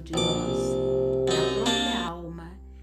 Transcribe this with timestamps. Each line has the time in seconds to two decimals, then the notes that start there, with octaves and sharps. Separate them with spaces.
0.14 A#1 B2 D6
0.44 C3
1.28 F#2 D#4
1.66 A#3 D4